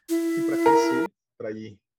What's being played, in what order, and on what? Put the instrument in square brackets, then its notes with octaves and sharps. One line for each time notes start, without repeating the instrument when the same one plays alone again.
[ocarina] E4
[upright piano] A#4